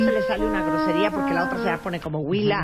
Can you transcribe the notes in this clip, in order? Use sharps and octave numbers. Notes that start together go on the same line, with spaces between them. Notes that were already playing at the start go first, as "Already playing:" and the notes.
Already playing: C5
D#4
D#4
C#4
C4
A#3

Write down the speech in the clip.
No se les sale una grosería porque la otra se la pone como huila.